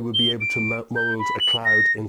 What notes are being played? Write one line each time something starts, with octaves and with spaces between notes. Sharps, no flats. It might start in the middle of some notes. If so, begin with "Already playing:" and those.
G7
D7
G6
B5
F#7
A#6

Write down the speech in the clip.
would be able to mould a cloud in